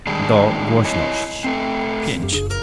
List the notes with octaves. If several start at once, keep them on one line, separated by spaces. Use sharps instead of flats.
D#3 G3 G#3 D4 D#4
E4 C#5 D#5
A3 C4